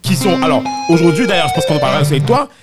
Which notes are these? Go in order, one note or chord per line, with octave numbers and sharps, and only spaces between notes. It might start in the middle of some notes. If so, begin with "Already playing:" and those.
C3
C4
G#5
A#4
F#5
C5
D5
G3
D3
C2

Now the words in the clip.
qui sont alors aujourd'hui d'ailleurs je pense qu'on en parlera aussi avec toi